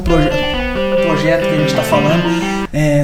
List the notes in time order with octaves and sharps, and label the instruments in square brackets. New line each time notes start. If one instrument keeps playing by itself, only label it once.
[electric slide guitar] F4 [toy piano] C5
[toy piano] C5
[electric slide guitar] D4
[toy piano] G5
[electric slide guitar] B3
[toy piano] G5
[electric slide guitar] G3 [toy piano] C5
[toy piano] C5
[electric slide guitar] G3
[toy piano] B5
C5
[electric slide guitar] G3 [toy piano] C5
[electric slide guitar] G3 [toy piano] C5
[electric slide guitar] A3 [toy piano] G5
[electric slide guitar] G3 [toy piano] B5
[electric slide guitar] F3 [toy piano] D5
[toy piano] E4
[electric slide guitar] G3 [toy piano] G5